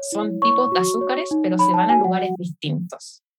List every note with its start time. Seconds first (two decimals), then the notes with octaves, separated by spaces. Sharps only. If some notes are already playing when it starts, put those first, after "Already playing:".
Already playing: C#5
0.12 E4
0.42 C#5 C#6
0.72 F#4
1.01 C#5
1.31 D#4
1.59 C#5 B5
1.74 A5
1.89 F#4 G#5
2.04 F#5
2.19 F#4